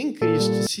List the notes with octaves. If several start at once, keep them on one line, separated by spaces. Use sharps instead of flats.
A#2 A4
G3